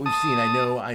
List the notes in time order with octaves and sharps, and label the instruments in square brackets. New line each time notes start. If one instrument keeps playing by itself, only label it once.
[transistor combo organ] A5 D#6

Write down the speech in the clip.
we've seen. I know, I